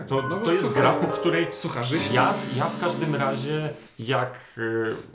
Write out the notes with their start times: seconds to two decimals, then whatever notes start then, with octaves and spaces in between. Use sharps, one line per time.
0.17 C6 F#6
0.50 G#4
0.76 D4 G4 A4 A#4 C#5 D#5
1.10 G#4 C5
1.93 C#3 F#3 G3 A3 D4
2.86 F4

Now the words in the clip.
To, no to jest gra, po której Sucharzyści? ja, w- ja w każdym razie, jak y,